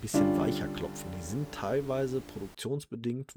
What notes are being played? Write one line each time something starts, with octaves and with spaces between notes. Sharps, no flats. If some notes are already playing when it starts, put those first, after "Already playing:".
D3 G3 C#4 D4 F4